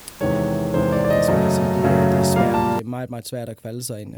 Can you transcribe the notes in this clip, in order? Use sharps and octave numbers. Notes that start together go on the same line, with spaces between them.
E2 C3 D#3 G#3 C#5
E2 C3 D#3 G#3 C5
D5
D5
D#5
F#2 C#3 F#3 A3
F#2 C#3 F#3 A3
A#2 G3 A#3 F5
A5